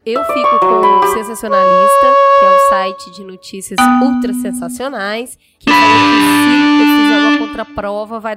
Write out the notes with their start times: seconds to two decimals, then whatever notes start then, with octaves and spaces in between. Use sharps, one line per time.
0.16 E5
0.29 D5
0.44 C#6
0.62 F#3
0.83 B5
1.02 G4
1.51 C#5
3.78 B3 G5 D#6 F#6
5.68 D4 B5